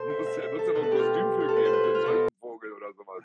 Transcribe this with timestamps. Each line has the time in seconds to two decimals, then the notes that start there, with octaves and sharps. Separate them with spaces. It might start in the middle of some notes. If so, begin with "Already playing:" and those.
Already playing: B2 A4 C5
0.10 E5
0.26 E5
0.42 E5
0.59 A4
0.75 B2 B4
0.83 A4
0.91 G4
0.99 F4
1.40 F4
1.48 A4
1.56 B4
1.65 C5
1.73 B4
1.84 E4
1.95 F4
2.05 B2 A4